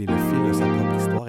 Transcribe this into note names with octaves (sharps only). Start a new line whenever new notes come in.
G#2 F3 A#3 D#4 G4
G#2 F3 A#3 D#4 G4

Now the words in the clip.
et le fil de sa propre histoire.